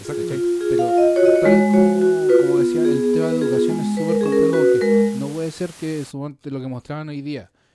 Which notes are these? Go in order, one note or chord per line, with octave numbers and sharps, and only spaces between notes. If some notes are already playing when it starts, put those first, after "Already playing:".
F4 G#4
F4
F4 G#4
F5
F4
D#5
F#4 C#5
D#5
C#5
G#3
F#4 C#5
F#4
F4 B4
B3
B3 G#4
G#4
B3
B4
F4 G#4
G#3
G#3 B4
A#4
C#4 G#4
A#4
F#4 B4
G#3 A#4